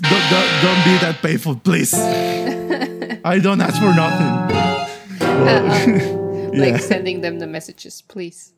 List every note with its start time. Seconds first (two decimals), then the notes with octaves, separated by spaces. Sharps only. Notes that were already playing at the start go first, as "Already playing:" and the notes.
0.04 C4 A#4
1.93 F3 A3
3.72 B2 E3 D4 G#5 E6
4.04 F#3
4.49 G#4 A4 F5
5.21 G#2 B2 E3 F3 G3